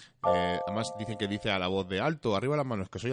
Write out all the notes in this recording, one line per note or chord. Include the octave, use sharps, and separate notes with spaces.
C5 D#5 F5 A5 D6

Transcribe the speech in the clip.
Eh, además dicen que dice a la voz de alto, arriba las manos, que soy